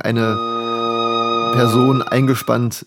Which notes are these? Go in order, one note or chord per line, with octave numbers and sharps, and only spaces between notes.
A#2 D#6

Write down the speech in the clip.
eine Person eingespannt